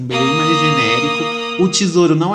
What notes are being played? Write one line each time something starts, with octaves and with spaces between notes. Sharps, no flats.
A#3 D#6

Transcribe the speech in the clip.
bem mais genérico. O tesouro não